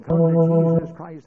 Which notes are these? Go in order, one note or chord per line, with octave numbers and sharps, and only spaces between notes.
E3